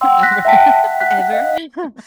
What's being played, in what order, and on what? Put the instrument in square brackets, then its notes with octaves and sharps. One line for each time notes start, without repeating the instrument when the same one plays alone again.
[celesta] F#5 G5 C6 E6
F#6 A#6 B6
E5 F#5 G5 A5 B6
F#5 F#6 B6
D#5 F5